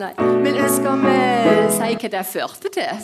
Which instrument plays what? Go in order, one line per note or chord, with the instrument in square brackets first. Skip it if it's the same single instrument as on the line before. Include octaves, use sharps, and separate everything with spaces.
[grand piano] B2 A3 D4 F#4
B2 A3 C#4
B2 G#3 C#4 F#4
E3 G#3 B3 E4 G#4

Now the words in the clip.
nei. Men eh, skal vi si hva det førte til?